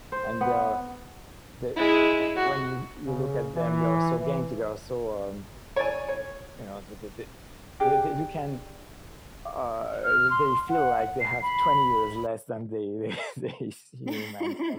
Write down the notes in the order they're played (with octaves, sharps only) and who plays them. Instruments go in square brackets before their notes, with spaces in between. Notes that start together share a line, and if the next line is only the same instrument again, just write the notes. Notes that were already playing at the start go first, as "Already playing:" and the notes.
[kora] C5
B3
[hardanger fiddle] G#3 E4
F#4
[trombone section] C#3
E3
E3
[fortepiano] C#5 D5 G#5
C#5
[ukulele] D4 G4 G#4
[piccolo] F6
C6
F#5
C7
B5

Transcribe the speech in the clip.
and they are the when you you look at them, they are so genki. They are so um, you know that you can. Uh, they feel like they have 20 years less than they they, they seem.